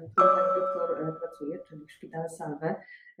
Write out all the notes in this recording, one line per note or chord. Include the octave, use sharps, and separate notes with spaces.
C#5 D6 E6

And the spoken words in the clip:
w którym pani doktor pracuje, czyli szpital Salve,